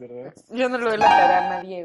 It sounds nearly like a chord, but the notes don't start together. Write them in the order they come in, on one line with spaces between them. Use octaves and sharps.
G#5 A#5 G5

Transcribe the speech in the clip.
¿verdad? Yo no le doy la tarea a nadie,